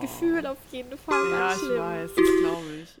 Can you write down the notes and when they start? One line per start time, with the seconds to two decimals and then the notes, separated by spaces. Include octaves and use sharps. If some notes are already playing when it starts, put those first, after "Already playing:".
1.11 G4 C6 D6 F6 D#7
2.17 E4 F#4 G4